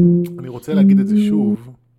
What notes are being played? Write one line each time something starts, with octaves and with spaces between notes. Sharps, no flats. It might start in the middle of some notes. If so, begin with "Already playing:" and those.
Already playing: F3
G3
G#3